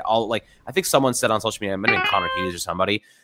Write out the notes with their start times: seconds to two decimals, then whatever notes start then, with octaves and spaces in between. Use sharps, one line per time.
1.88 G4
1.96 F#4
2.04 G#4
2.12 C5